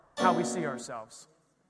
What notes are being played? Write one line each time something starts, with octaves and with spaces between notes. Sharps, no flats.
B2 A#3 C#4 D5 A5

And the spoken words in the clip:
how we see ourselves.